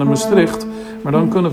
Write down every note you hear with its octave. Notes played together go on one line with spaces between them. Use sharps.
A3
A3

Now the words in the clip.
in Maastricht. Maar dan kunnen